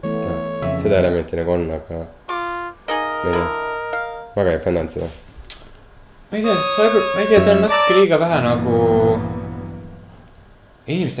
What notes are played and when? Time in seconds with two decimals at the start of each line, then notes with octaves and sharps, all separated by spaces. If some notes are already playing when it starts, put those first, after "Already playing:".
0.03 E3 A3 B3 C#5
0.62 F2 C#3 E5
2.29 F4 D6
2.88 A#3 D#4 G#4 A#4 D#5
3.33 D3 E4
3.93 F5
6.46 C#5 D#6
7.37 F#2 E5
7.70 D5 A5 A#5 D6 E6
8.26 A#1 G2 E3 F#3 A#3 B3